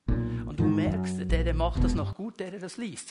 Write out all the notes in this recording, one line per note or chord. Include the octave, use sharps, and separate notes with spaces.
B1 A#2
G#2 D#3
F#2
A#1
E1 C2 B2
G2